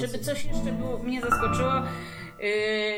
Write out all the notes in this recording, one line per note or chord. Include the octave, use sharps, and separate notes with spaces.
A2 E3 A#3 E4
F6
E6
G2 E3 A#3 D4 F4 D6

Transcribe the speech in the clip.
żeby coś jeszcze było, mnie zaskoczyło. Yy,